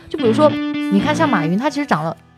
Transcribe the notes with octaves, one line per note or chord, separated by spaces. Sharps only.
D4
A#2 A3 C#4
C#4
D4
D4
A#2 F3 A#3 D4
D4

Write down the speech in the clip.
就比如说，你看像马云，他其实长得